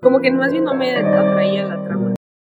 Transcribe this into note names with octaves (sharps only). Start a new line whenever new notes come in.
D3 F3 A#3 C#4 B4
C5
C5
C#5
D#3 G3 C4 D5
D#5
D5
B2 G3 A#3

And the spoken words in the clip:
Como que más bien no me atraía la trama.